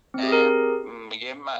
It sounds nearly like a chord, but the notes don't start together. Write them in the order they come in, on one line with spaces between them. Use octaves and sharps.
C4 D#5 G4 G#4 A#4